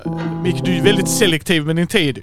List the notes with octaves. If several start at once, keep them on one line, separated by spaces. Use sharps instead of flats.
E3
E3
C3
C4
E3
C4